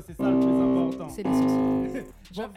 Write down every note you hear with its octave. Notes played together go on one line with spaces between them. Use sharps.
C2
G#1